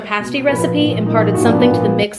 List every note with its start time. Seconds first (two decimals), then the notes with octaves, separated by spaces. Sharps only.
0.20 B2
0.49 A#2 F3 B4
0.77 A#2 F3
1.06 A#2 F3 D#4
1.34 A#2 F3 F#4
1.44 D4
1.53 B3
1.63 A#2 F3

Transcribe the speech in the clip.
pasty recipe imparted something to the mix